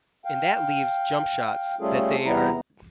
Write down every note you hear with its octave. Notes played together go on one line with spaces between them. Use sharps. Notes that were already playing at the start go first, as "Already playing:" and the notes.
F5 G5
G3 A3 C#4 F4 G#4 A4
E2 C3 G3 B3 E4 A#5